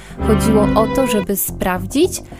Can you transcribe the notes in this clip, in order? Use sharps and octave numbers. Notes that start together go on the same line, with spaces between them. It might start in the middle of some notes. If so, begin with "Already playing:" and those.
D2 C3 G3 C4
B4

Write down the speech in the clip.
chodziło o to, żeby sprawdzić,